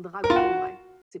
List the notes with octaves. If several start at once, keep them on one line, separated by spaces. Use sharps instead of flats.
A#4
F4
F#4